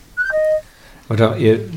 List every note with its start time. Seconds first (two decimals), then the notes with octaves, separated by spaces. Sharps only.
0.18 F#6
0.25 G6
0.32 D#5